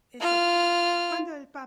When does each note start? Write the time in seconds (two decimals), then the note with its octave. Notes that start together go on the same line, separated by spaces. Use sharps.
0.21 F4 F6